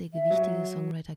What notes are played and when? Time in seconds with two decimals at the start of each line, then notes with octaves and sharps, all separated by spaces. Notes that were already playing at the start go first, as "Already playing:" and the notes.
0.14 E5
0.30 F#3